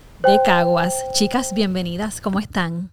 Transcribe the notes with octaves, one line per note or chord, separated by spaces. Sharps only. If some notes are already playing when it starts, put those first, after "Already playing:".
C5 G5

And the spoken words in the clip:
de Caguas. Chicas, bienvenidas, ¿cómo están?